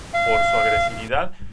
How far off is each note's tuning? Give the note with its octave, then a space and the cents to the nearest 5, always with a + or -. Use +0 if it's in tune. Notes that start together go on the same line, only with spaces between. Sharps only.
F5 -30